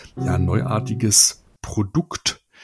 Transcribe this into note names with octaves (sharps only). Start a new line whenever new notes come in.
C3 E3 F#3 F#4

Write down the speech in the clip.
ja ein neuartiges Produkt